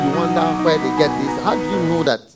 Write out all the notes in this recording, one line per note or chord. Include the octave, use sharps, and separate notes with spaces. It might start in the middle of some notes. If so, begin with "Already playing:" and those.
Already playing: B2 F#3 D#4 F#5
F#3 D#6
D#4 D6
D#4
B5
D#4
G#5
B2
B3 A#5
D#4 B4
A#2 B4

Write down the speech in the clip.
You wonder where they get this. How do you know that